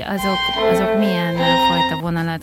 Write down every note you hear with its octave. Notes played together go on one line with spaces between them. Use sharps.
G5 C6
A3 C4
C5
C4 A#5